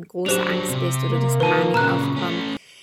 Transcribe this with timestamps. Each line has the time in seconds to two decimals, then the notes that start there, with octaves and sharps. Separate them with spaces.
0.26 F#3 D4 G4 C5 F7
0.70 C3
1.10 A#3
1.40 D#3 F3 B4 A5
1.74 A#2 C#3 A#5 F6 F#6
2.16 A3 C#4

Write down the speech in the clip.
großer Angst bist oder dass Panik aufkommt,